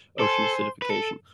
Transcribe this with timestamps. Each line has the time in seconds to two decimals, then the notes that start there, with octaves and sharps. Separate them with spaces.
0.19 A4 C5 G#5 C6
0.82 B4
0.90 A4